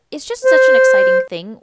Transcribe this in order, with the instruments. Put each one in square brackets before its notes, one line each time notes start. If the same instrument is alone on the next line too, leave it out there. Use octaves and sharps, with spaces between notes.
[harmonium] C5